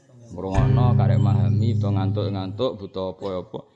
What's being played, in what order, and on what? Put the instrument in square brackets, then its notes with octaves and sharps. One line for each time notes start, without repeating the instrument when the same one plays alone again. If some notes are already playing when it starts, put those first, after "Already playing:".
[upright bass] G#2 C3